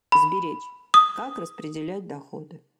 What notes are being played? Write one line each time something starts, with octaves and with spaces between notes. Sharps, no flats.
B5
D#6